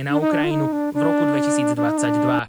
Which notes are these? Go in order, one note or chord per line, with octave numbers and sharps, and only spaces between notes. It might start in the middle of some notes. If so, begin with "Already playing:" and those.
D4
D#4
D4
F4
D#4
D4
D4
D4
D#4
D4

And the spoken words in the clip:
na Ukrajinu v roku 2022.